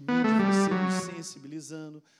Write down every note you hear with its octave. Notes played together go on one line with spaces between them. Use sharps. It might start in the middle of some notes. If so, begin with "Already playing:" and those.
B3
A3
G3
F#3